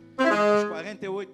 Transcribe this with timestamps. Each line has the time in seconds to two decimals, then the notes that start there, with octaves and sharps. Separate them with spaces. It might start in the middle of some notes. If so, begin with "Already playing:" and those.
0.19 C4
0.24 E4
0.30 G#3